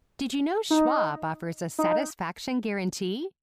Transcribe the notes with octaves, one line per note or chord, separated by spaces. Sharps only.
D#4
D#4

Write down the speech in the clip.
Did you know Schwab offers a satisfaction guarantee?